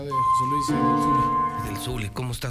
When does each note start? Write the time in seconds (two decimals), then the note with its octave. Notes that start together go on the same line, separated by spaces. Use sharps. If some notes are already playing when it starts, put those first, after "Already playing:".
0.11 C6
0.68 D3 A#3 B3